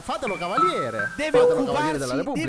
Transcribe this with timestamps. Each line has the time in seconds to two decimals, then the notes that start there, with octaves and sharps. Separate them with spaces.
0.27 D7
0.57 E6
0.99 G6
1.34 B4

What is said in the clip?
fatelo cavaliere. deve fatelo cavaliere della Repubblica.